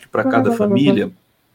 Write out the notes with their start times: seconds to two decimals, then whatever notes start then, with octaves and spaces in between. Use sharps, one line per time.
0.24 C4
0.35 C4
0.47 A#3
0.59 G#3
0.70 G3
0.86 G3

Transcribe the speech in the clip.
que para cada família